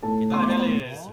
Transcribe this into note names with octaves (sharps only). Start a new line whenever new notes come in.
A2 A4 A5
B3 C6
D6
C5 C6
A2